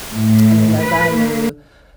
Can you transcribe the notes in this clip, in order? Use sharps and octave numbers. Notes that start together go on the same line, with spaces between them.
A2
B4
A#3